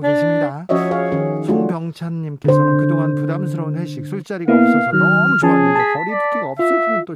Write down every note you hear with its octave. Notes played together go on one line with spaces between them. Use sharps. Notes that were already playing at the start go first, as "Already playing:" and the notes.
D4
F3 C#4 F#4 C#5 D#5 E5
G#4 C#5 F5
D#3 C#4 G#4
F#3 A3 D4 F4 F#4
D3 C5
A#3 B3 E4 F5
D#3 F#3 F6
F3 C#4 G#4 A5
A5 B6
D5
F4 E5